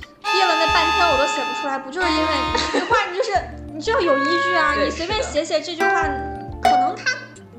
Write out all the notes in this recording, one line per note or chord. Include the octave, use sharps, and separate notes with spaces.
G#4 A5
D#4 F4
C#5
G4
F#5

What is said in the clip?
憋了那半天我都写不出来？不就是因为你这句话你就是你就要有依据啊？你随便写写这句话，可能它